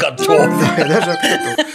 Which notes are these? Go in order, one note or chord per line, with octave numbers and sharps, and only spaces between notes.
G4
G#4
F3 G#3 D4 F4 B4
C5
D#5
F5
G5
F4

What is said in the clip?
котов. Да, и даже от котов.